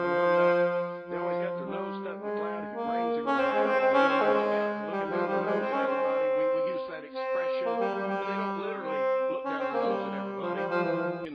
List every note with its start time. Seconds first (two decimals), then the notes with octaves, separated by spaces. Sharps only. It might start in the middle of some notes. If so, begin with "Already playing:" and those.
Already playing: F3
1.05 F3
1.61 G3
2.15 G#3
2.70 A#3
3.26 C#4
3.39 C4
3.53 G#3
3.66 C4
3.81 C4
3.94 C#4
4.09 C4
4.21 G#3
4.91 G3
5.10 F3
5.27 G3
5.46 G#3
5.60 C4
5.73 C#4
5.87 C4
7.11 C4
7.66 A#3
7.81 G3
7.94 G3
8.08 G3
8.77 C4
9.45 C#4
9.59 C4
9.74 A#3
9.87 G3
10.42 F3
10.55 G3
10.70 F3
10.84 E3
10.97 F3